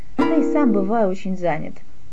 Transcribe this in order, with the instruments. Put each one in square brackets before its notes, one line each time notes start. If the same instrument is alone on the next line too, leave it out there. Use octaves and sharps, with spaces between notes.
[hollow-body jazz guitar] C4 D4 E4 A#4 B5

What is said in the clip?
да и сам бываю очень занят.